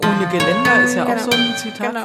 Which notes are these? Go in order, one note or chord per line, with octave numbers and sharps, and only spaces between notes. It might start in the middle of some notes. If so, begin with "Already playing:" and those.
F3
C#5
B3
G5